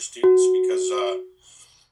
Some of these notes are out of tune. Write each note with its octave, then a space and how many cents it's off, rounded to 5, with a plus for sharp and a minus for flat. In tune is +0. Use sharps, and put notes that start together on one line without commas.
F#4 +0